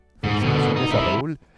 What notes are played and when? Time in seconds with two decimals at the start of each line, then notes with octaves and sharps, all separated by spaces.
0.24 G#2
0.41 B2 D3
0.76 D#4
0.92 C3 E4